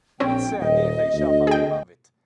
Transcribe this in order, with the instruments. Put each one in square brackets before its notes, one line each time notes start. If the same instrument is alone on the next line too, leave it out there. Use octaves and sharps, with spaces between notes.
[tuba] A#1 [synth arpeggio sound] C4 C#4 [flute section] G5
[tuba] D#1 [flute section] D#5
[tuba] D2
[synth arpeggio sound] G#4 G5